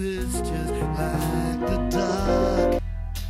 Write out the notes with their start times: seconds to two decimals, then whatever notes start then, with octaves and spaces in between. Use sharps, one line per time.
0.17 B3
0.34 F4 G#4
0.49 B3
0.65 F4 G#4
0.81 D#3
0.97 B3 F4
1.14 D#3
1.29 B3 F4
1.44 B3
1.61 F4 B4 D#5
1.76 B3
1.93 F4 B4 D#5
2.08 G3
2.25 B3 D4 F4 C5
2.41 G3
2.57 B3 D4 F4 C5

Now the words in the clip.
it's just like the dark.